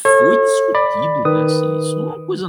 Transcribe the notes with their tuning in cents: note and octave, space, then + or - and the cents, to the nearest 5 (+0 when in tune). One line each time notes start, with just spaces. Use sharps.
A4 +10 C#5 -35
D5 +15 B5 +0
D#3 +5 B4 +10 D#6 +0